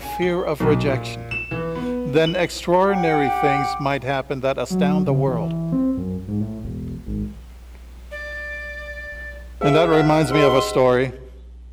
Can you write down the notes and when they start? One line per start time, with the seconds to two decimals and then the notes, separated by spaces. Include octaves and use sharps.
0.02 G#5
0.22 G7
0.60 B1
0.87 A#2
1.31 E7
1.51 E3
1.75 B3
2.26 F#7
2.88 G4 F#5 G5 D6
4.70 F#3
5.06 C#3
5.28 E3
5.72 C4
5.97 F#2
6.28 G#2
6.40 A2
6.64 E1
7.06 G#1
8.11 D5
9.61 G#4 E5 F5
9.90 F#5 F6 F#6
10.31 G#4 D#5 C6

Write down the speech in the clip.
fear of rejection, then extraordinary things might happen that astound the world. And that reminds me of a story